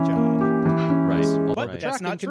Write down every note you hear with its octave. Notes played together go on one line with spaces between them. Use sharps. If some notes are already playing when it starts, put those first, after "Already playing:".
Already playing: E3 C#4
A#3
G4
E3
C#4
G#3